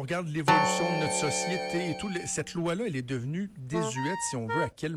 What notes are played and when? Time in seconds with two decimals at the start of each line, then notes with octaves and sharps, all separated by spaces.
0.48 D2 F#3 G5 A5 C#7
3.73 A3
3.96 A#5
4.49 A#4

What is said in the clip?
regarde l'évolution de notre société et tout, cette loi-là, elle est devenue désuète, si on veut, à quel